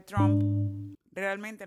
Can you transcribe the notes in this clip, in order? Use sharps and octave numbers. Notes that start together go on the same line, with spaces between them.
G#2 D4